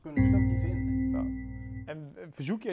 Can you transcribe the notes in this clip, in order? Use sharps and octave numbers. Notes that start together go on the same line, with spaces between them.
A#1 G2 A#2 C4 B6